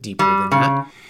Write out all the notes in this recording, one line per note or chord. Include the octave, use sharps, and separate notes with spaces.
G3
C#3